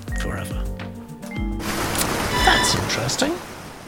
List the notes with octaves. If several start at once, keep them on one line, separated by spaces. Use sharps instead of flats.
F#3 C5
G#3 D4 E4
A3 G#4 B5 A6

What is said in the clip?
forever. That's interesting